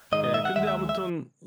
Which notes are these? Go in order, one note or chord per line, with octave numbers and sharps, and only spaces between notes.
G#2 D#3 G#3 D#5
D#5
E5
F#5
D#2 D#3 G#3 E5
E5
E5